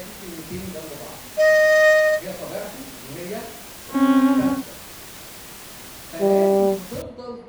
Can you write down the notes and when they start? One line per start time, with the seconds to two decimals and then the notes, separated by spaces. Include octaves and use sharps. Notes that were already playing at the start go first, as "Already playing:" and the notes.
1.37 D#5
3.91 C4 C#4
6.21 G3